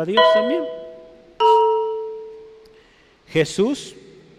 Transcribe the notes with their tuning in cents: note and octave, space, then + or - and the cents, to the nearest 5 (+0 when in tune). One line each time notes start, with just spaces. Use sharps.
B4 +0 E5 -30 B5 +30
A4 +0 A#5 +20